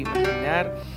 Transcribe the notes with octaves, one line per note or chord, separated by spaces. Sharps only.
A3
F#4
G3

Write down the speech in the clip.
imaginar